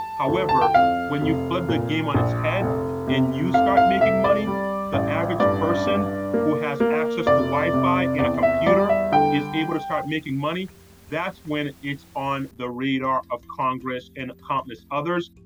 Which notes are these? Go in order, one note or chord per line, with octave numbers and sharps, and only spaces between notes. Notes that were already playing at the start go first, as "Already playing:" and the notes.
Already playing: A5
D2
A5
G5
F2 F5
F1
A#2
A#1
F1
C3
F1 F5
F5
F1 E5
D5
G3
A1
G2 D5
G2
A#3
A#3
F1 D5
C3
E2 D5
E5
G3 D5
E5
D3 G5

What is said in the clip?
However, when you flip the game on its head and you start making money, the average person who has access to Wi Fi and a computer is able to start making money. That's when it's on the radar of Congress and countless others.